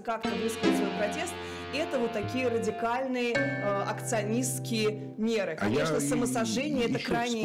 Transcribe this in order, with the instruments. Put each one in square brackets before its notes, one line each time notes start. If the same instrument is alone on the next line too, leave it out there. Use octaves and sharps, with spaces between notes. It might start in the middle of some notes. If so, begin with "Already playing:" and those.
[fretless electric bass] A#3 [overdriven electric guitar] F4 A4 [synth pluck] E6 G6
[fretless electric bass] F#3 G#3 [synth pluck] C4 E4 G#4
[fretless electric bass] G#2
[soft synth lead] C3 [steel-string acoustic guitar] E3 G3 [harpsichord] C#4 [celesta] G6 A6 C#7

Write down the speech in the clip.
как-то высказать свой протест, это вот такие радикальные э, акционистские меры. Конечно, а я самосожжение это крайне...